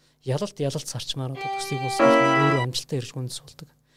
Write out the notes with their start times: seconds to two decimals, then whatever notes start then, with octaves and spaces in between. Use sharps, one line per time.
1.35 G4 G5
1.99 A#3 C#4 E4 B5